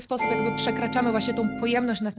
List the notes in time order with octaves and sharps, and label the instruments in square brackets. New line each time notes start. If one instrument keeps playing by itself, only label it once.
[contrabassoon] G#1 [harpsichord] F2 D3 [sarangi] F5 [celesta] A5 C7 D7